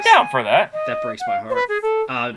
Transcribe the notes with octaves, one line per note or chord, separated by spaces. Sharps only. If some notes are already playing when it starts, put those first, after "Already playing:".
Already playing: G#5
D#5
F#5
F5
C5
B4
G#4
A4